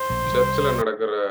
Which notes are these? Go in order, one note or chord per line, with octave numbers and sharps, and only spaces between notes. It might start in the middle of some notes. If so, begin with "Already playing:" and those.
Already playing: C5
A#1 A#2
C#3
C2 C3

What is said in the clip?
சர்ச்சில் நடக்கிற